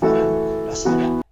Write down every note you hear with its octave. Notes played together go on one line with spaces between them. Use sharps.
E3 A3 F#4 A4
E3 B3 F#4